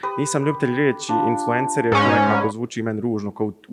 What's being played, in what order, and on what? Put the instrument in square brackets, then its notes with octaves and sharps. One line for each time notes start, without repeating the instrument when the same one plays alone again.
[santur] G4 B4 D#6
D4 F4
[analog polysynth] G#2 C#4
[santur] B4 D5 A#5